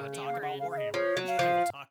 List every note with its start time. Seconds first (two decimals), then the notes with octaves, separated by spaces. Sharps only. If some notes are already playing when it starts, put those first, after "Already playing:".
Already playing: C#3
0.26 F5
0.43 F#5
0.60 F5
0.71 F5
0.77 D#5
0.94 F3 C#5
1.17 F#3
1.28 F5
1.39 F3